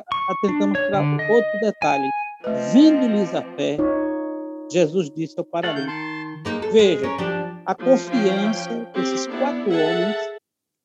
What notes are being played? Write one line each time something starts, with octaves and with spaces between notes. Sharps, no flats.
C#6
D4
C#5
D3
D#5
G#5
F3 A3 C4 B4 D#5
D#4 F4 C#5
A3 A4 F5 F#5
D#3 G6
A5 C6
G#3 A#3 D#4
A4
G#3
C#4 A#4 C#5
F3 D4 G4
F3
F3 C#4 G5
C4 G4
B3 D4 E4
G#4 A4 E5 F#5 A5